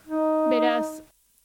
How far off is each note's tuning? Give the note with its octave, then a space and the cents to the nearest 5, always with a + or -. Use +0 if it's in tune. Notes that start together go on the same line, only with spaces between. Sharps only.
D#4 +5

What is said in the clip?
beraz,